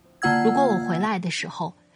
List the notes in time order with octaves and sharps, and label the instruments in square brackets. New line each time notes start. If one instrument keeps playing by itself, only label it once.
[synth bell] D3 A#3 F4 F#5 E6 G#6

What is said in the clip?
如果我回来的时候，